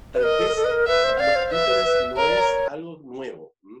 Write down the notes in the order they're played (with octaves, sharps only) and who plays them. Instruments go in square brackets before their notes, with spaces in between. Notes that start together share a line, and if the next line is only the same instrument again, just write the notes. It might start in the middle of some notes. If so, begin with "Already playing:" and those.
[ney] B4
[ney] A#4 [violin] D#5
[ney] A4
A#4
A4
B4
A#4
[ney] B4 [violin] E5
[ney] C5
[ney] D5 [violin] F5
[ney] C5
[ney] B4 [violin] E5
[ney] B4
B4
[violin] A#4 [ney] C#5
[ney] D5
C#5